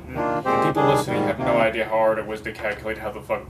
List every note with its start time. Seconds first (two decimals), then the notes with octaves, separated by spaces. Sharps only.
0.14 D#3 A#3 D4 F4
0.45 A#2 G#3 C4 G4 C5
0.76 D#3 G3 D4 G#4
1.07 G#2 D#3 G3
1.37 C3 D#3 A#3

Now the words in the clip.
the people listening have no idea how hard it was to calculate how the fuck